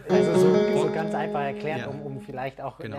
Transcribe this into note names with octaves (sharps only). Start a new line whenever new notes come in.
F#3
G#3
F#3
G#3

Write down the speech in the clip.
Also, so, so ganz einfach erklärt, ja. um, um vielleicht auch genau.